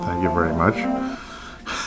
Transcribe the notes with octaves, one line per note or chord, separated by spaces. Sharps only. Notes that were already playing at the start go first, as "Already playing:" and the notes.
Already playing: F3
A#3
G3
A#3
C4
C4